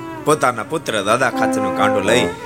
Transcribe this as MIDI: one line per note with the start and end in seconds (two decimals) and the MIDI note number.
1.33 1.99 60
2.03 2.25 41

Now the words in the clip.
પોતાના પુત્ર દાદા ખાચરનું કાંડો લઈ